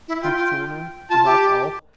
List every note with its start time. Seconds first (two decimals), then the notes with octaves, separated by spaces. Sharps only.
0.08 E4
0.22 F4 G5
0.37 F4
1.10 F4 A5
1.24 G4